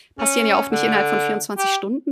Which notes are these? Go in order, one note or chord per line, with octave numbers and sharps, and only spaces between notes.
C#4
D3
G4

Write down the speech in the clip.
passieren ja oft nicht innerhalb von 24 Stunden.